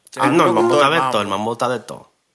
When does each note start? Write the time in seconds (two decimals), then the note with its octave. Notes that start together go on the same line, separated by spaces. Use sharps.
0.23 D4
0.34 E4
0.45 F4
0.56 F4